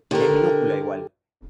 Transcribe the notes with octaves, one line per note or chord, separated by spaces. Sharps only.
D3 G4 A4 A#4 G5